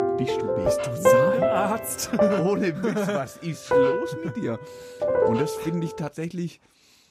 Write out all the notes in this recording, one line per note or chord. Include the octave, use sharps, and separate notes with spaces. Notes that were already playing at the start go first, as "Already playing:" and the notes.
Already playing: F4 G4
A4
C5
D5
C5
E5
D5
B4
D5
C5
B4
A4